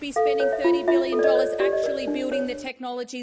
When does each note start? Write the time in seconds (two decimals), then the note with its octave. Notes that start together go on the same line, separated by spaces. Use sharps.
0.16 A4 F5
0.40 C#5
0.52 E5
0.64 F4
0.88 F4 E5
1.12 A4
1.19 D5
1.24 D#5
1.35 C#5
1.60 G4 D5
1.73 D#5
1.84 A#4 D5
2.08 D4
2.32 C#5